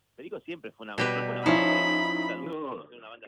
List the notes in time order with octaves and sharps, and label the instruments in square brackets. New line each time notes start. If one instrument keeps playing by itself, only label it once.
[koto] B2 G3 B4
[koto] F3 C#4 [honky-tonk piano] D#4 E4 [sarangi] B5